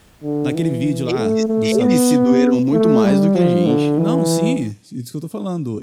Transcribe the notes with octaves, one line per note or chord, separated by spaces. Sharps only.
D3
E3
A3
A3
B3
A3
G3
F3
D3
E3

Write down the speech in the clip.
naquele vídeo lá Eles, do eles se doeram muito mais do que a gente. Não, sim, isso que eu tô falando.